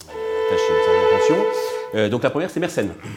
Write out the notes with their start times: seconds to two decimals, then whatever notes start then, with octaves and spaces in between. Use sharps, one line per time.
0.15 A4 B4